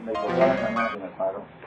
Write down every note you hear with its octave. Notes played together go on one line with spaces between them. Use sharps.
D#5 F5 C6
B2 F3 B3 G4
C2 C3 G3 C#5 A#6 C7
C#5 D#5
C#6 D#6 F#6 G6 C#7 D7